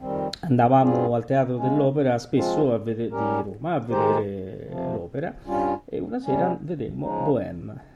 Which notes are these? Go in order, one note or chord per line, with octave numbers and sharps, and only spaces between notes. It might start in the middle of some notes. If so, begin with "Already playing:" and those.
F2 D#3 G3 C4
G2 G3 C4 F4 G#4
C#3 G#3 C#4
F3 G#3 C4 F4
G3 C#4 G4 A#4
D#3 G#3 D#4 G4 C5
F2 C3 F3
G2 G3 C#4 F4
C3 G3 C#4
C#3 F3 G#3 D#4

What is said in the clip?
andavamo al Teatro dell'Opera spesso vede- di Roma a vedere l'opera e una sera vedemmo Bohème.